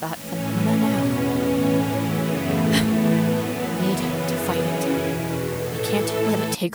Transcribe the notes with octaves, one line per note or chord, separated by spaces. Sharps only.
A2 E3 C#4
C#4
E2 B2
B3
A2 E3 C#4
F#2 C#3 E3 B3
A3
A2 E3
B3
F#2 E3
F#2 C#3 E3
B3
F#2 C#3 E3 C#4
E4
E2 B2
A2 E3 A4
A2 E3